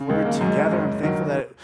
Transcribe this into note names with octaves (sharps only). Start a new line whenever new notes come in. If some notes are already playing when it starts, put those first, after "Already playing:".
Already playing: C#3
D#2 G#3
A#3
G#3
F#2 F#3
G#3
F#1
D#3 F#3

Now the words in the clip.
word together. I'm thankful that,